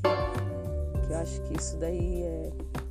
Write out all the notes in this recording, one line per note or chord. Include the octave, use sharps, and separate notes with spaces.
F4 F#4 D5 A5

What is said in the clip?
Que eu acho que isso daí é